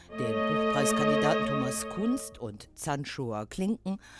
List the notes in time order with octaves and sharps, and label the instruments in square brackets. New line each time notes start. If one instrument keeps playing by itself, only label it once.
[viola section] A3 C#5 D#5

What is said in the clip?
dem Buchpreiskandidaten Thomas Kunst und Zanschoa Klinken